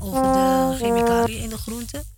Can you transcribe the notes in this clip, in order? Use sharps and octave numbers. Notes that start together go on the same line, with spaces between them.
C4
A#3